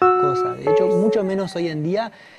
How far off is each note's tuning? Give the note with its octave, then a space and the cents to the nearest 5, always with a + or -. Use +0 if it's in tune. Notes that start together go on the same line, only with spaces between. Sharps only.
F#4 -20 E6 +0
A4 -25 C#5 +0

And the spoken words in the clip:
cosa. De hecho, mucho menos hoy en día